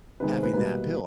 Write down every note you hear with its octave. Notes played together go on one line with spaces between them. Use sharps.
C3 D#3 G#3 B3 B4
C5
B4
B2 G3 A#3 B4